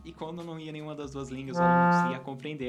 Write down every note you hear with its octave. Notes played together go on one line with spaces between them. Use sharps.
F3